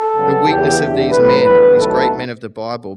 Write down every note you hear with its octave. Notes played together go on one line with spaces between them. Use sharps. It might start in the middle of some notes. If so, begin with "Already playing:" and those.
Already playing: A4
F#2 C#3 G3 B3
E2 C#3 E3 G4
E2 D3 A3
A2 F#3 A3 B4
E2 D3 G3 B3 B4
B1 B2 F#3 A3 A4